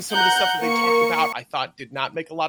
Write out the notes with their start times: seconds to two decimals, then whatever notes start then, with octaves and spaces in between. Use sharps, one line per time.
0.12 F#5 A#5 F#6 G6
0.61 A#3 C#6 C#7